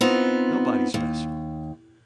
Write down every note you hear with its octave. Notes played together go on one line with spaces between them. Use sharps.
B3 C4 D#4 F4
D#2